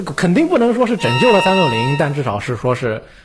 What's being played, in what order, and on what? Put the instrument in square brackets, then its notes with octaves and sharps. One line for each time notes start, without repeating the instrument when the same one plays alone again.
[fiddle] A#5 E6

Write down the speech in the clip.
肯定不能说是拯救了三六零，但至少是说是